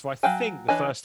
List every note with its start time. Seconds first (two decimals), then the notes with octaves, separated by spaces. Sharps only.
0.23 F#3 F5 G5 G#5
0.68 E3 D4 C#5 D#5 G#5